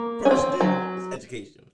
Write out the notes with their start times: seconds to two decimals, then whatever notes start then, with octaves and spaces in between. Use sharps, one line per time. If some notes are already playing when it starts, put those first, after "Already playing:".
Already playing: A#3
0.25 C#4
0.31 C4
0.61 F#3